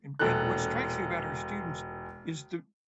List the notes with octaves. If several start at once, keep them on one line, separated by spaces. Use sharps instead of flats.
E1 A#2 A4 F#6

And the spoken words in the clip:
And, and, what strikes me about our students is the